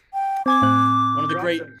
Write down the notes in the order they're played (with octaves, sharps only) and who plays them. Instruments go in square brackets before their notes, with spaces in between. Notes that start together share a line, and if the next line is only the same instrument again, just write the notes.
[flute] G5
[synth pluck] C4 G#5 G#6 [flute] D6
[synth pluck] A2 C4 F#6
G6